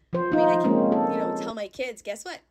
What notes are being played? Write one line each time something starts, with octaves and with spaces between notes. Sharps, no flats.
F3 C5
D#4 F4
G#3 A#3 C4 C#4
A4